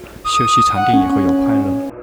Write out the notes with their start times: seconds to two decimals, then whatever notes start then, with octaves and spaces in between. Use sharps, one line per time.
0.24 D#6
0.76 F#5
0.93 C#4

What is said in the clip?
修习禅定以后有快乐，